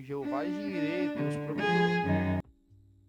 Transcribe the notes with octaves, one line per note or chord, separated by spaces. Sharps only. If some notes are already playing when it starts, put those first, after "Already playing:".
D4
D4
D3
F3 G#4
F#2 D#3